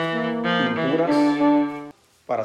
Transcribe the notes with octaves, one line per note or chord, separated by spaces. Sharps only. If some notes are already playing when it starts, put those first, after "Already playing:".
Already playing: E3
A#3
F3
E3
D3 D4
D4